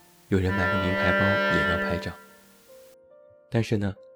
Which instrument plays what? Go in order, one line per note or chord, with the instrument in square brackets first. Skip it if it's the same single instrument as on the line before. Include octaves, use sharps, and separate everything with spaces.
[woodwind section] D2 G3